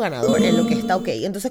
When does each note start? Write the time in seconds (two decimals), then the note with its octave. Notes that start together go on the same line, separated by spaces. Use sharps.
0.23 A4
0.28 A#3
0.34 A#4
0.39 G#3
0.44 A#3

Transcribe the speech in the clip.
ganador, en lo que está ok. Entonces